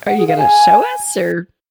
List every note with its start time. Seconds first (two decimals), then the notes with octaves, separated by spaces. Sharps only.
0.07 F#5
0.18 G#4
0.28 F5
0.38 G#5